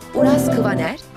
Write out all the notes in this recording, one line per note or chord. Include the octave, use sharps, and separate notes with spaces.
E1 E2 C3 D5
E5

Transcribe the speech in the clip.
Uras Kıvaner,